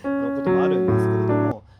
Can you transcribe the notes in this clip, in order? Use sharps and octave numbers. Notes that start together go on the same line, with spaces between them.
C#4
F#3
A2
D4